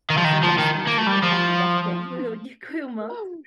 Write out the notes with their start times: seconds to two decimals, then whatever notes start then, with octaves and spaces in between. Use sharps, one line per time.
0.10 D#3
0.17 F3
0.24 D#3
0.43 F3
0.58 D#3
0.87 A#3
0.97 A3
1.07 G3
1.23 F3